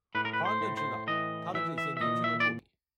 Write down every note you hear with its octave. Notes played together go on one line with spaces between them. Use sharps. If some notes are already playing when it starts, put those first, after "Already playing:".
A2 B4
A#4
B4
C5
A2
C5
E3 D#5
E3 E5
E5
E5
A#2 D#5
E5
D5